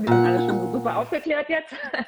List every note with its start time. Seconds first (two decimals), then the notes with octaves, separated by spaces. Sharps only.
0.07 A#2 F#5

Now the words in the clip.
Die sind alle schon so super aufgeklärt jetzt.